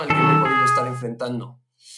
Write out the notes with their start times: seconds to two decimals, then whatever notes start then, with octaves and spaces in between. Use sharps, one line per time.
0.10 D#3 F#3 C#4 A4
0.45 G#4